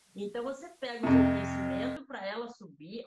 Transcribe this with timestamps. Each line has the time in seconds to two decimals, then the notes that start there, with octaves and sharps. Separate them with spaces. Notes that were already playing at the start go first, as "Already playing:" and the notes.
1.03 F2 C3